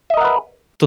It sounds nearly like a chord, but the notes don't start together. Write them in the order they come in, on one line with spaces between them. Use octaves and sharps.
E5 D#5 A#4 F#5 B4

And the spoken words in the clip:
то